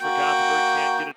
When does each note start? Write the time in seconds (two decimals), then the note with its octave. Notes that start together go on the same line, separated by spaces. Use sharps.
0.01 A#3 F#4 G5